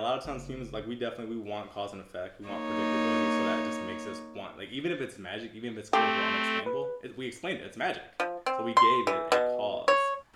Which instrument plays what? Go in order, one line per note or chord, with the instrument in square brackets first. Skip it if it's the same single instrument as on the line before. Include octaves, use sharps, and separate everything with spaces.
[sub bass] F#1
[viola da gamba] A#3 D#4 C#5
[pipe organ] A3 C4 [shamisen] G4 [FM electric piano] A4 C6 G6
[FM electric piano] B4
[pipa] F3
C4
C6
E3
B2
C#5